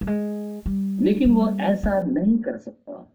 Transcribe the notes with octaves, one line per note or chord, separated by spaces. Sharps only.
G3
G#3
G3
G3
G#3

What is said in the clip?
लेकिन वो ऐसा नहीं कर सकता।